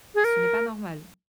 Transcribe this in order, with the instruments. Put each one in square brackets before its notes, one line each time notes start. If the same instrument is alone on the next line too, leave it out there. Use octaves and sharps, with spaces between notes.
[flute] G#4
A#4